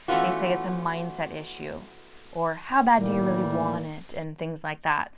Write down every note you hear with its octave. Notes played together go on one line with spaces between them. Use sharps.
E3 A3 B3 C#4 F4 F#4
A2 D#3 E3 G3 A#3